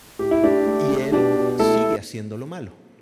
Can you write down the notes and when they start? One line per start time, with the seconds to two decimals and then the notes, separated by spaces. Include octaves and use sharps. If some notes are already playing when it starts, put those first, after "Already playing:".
0.19 A2 G4
0.31 E4
0.43 A3 D4 G4
0.66 A3
0.90 A3
1.12 B2 D4 G4
1.36 B2
1.59 A3 E4 A4